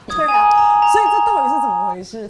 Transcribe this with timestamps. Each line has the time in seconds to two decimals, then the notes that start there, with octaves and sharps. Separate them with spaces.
0.10 D#6 G#6
0.28 G#5
0.34 A#5
0.58 A#5
0.82 A#5
1.06 A#5